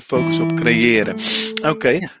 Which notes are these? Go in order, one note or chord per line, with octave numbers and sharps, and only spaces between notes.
E3 E4
A3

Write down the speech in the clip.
focus op creëren. Oké, okay.